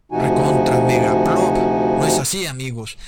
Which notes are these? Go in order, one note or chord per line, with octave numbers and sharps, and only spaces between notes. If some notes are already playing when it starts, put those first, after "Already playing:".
D2 C3 F3 D#4 F#4 G#5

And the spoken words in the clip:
recontra megaplop. No es así, amigos.